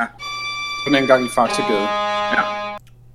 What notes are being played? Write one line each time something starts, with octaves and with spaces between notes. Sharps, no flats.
D6
G#3